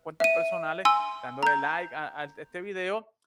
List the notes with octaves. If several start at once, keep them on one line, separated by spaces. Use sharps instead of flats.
E5 D#7
G#5 C6 E6
A#5 G6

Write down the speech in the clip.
cuentas personales, dándole like a este video.